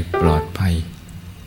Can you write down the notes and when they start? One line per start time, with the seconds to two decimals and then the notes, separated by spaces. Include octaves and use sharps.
0.14 G4
0.25 A4